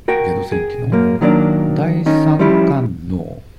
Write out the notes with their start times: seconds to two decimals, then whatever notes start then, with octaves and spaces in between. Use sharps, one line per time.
0.08 F#4 A#4 G5
0.52 G#4
0.92 F#2 A#3
1.21 D#3 F#3 A#3 D4
2.06 D#3 C#4 D#4
2.39 F3 G3 C#4 E4 G4